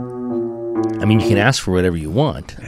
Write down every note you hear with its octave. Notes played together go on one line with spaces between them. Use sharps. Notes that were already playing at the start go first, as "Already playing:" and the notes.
Already playing: B2
A#2
A2
A2
A#2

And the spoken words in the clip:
I mean, you can ask for whatever you want.